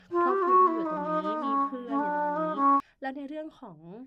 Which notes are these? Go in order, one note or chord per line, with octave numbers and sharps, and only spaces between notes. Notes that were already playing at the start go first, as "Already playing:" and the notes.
F4
G4
F4
F#4
E4
D#4
D4
D#4
D#4
C#4
C#4
D4
D#4
C#4